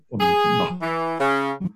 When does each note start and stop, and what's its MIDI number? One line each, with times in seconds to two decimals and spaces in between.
0.20 0.67 68
0.81 1.14 52
1.20 1.52 49